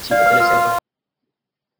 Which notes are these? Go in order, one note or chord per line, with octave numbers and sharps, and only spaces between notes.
D5 F5
B4
F4 A#4
B4